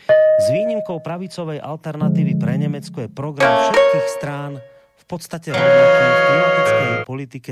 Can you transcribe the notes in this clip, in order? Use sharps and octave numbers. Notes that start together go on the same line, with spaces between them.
D#5
D3 F3 G#3
A3 A#3 C#4
A#4 C#5
E3 F#3 C#5 D#5 F5
A2